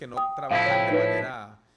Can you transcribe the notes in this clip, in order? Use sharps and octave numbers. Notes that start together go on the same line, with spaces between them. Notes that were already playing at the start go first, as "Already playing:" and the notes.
G5 D#6
A2 F3 E4 F5
C#5 G5
D#4 B4 C#5